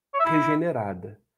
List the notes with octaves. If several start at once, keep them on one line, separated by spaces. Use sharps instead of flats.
C#5
E5
E4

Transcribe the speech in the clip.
regenerada.